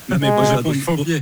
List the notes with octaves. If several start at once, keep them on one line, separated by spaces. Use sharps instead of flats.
G#3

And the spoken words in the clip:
Non, mais pour Moi, répondre,